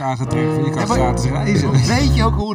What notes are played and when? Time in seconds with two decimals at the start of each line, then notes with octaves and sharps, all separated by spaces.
0.22 A#2 D#3
0.89 A#1 F3
1.20 C#3
1.97 C#2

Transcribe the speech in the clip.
aangetrekken van je kan gratis reizen. Weet je ook hoe